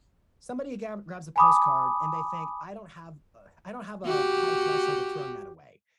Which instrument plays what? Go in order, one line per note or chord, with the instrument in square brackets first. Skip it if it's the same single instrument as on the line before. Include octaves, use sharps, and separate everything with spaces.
[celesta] G#5 A5 B5 D6 D#6
[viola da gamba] F#4 G4